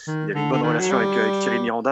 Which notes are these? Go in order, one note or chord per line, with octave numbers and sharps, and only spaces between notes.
D#3
D3
D3
D#3
F#3
G3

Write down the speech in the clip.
il avait une bonne relation avec, avec Thierry Miranda.